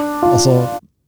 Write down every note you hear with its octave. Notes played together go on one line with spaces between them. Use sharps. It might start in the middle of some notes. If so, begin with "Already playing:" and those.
Already playing: D4
F4